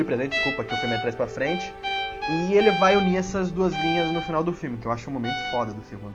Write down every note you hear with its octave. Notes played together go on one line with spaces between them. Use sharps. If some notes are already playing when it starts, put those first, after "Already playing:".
E5
F#5
G5
G5
G#5
G5
G5
F#5